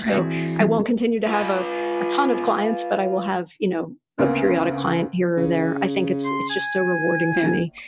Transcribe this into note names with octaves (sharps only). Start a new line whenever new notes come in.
E3 C4 E4 F#4 G#4 D5
F4 B4
D2 C#3 A#3 B3
C#3
C6
G#5
D#1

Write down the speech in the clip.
Right. So I won't continue to have a, a ton of clients, but I will have you know a periodic client here or there. I think it's it's just so rewarding yeah. to me,